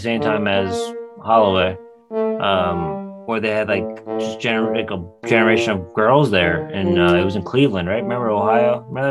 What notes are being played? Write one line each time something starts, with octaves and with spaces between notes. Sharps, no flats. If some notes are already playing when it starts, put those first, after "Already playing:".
D3
A#3
A#3
A3
G3
A2
A2
A2
A#2
D#3
F3
G3
A3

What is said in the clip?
same time as holloway um where they had like just gener- like a generation of girls there and uh, it was in cleveland right? Remember ohio? Remember